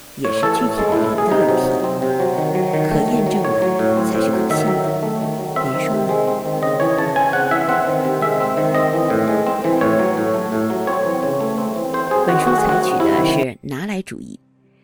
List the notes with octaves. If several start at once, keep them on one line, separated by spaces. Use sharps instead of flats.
A2 C#5
E3 A4
A2
G#3 A4
A2 E4
E3
G#4
C3 D#4
F#3
C3
C4
C3
F#3
D#3
F#3
D#3
A3
D#3
F#3
A2 C#5
F#3
A2
C4
A2
F#3
D#3 E5
F#3
D#3
A3
D#3
F#3
C4 E5
D#3
C3
G#3
C4
D#3
C#3 D#5
E3 C#5
C#3 A5
C4 G#5
C#3 F#5
E3 E5
C4 F#5
D#3
C3
G#3 E5
C4
D#3
C4 D#5
E3
A2
G#3
C4
E3
A2 C#5
F#3
A2
A3
A2
F#3
C4 C#5
E3
C#3
A3
C4
E3
C4 C5
F#3 G#4
D#3 F#4
A3 F#4
G#4
C4 F#4
F#3
C3 E4
D#3